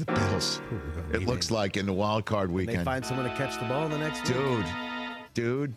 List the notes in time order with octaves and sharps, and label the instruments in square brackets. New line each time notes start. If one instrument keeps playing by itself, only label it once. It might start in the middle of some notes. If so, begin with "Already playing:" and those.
[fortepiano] D3 E3 F#3 G3 A#3 C4
[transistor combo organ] A3 E4 F#4 D#5
B3 A4 D#5 F5 A#5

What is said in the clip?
the Bills. Ooh, It looks like in the wild card weekend. They find someone to catch the ball in the next week. dude, dude,